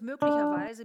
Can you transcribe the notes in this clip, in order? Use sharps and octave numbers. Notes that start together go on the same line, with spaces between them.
D4